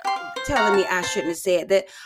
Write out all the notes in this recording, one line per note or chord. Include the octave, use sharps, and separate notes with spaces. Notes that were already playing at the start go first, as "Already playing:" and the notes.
G4 C6
F5
C5
C#5 F5 F#5 A#5
A5
C5 A5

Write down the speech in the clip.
telling me I shouldn't have said that.